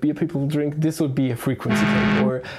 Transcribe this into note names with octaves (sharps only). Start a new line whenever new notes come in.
B2 D#3 G#3 A3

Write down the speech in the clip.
beer people drink. This would be a frequency claim, or